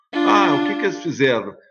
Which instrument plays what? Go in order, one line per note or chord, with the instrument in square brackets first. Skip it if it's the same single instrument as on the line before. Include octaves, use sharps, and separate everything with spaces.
[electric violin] D4 F4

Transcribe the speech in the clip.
Ah, o que, que eles fizeram?